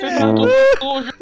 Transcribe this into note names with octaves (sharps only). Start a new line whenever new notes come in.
A2